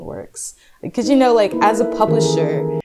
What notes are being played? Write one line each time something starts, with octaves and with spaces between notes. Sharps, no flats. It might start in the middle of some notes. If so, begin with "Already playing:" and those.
D#4 C5
A#3 E4 B4
A4 E5
D#3 E3 C#4 G4 G#4 A#4
G#4 A4